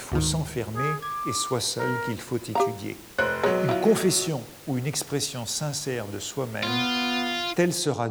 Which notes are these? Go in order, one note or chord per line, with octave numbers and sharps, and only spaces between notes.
D2 G#2 D#3
G#4
D6 G#6
A#4
G4 F5 A#5
F1 C5 C#5 F#6
B1 F#3 G#3 B4 C#5
E4 F4
B3 F4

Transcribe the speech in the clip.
faut s'enfermer et soit seul qu'il faut étudier une confession ou une expression sincère de soi-même, tel sera